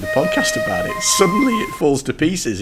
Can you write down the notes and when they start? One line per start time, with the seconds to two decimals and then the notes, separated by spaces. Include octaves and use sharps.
0.02 D#5
0.88 C6